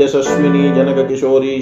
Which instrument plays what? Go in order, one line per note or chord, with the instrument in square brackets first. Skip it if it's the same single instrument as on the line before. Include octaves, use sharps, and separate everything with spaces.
[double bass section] F3 [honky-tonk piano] A3 D4 F#4 B4 D5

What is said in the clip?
यशस्विनी जनक किशोरी